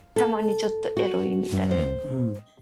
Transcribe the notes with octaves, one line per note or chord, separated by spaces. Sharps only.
A4
F#4
C5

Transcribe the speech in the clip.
たまにちょっとエロいみたいな、うん。